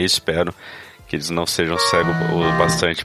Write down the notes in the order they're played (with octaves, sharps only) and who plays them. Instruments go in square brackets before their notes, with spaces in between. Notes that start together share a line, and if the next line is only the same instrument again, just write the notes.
[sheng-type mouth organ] A#4 C#5 D6
[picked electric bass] E3 [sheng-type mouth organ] D#5 F#5
[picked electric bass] C2 E3 [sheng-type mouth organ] F4 G4 D#5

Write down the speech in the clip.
e espero que eles não sejam cegos o bastante